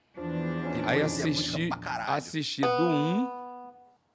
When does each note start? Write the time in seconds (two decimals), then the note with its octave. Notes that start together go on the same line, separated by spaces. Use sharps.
0.17 E2 F3 D4
0.63 F3 C#4 D#4
1.47 A#1
2.63 B3